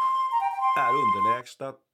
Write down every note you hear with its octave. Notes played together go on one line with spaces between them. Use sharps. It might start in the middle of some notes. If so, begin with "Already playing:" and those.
Already playing: C6
A#5
G5
G5
C6
C6